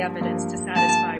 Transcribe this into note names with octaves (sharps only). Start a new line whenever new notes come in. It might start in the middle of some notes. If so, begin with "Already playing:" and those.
Already playing: G2 F3 A#3
G2 F3 A#3
G2 F3 A#3 A5